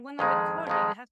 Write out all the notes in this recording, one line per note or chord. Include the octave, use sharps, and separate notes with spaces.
F2 D#3 G#3
F2 D#3 G#3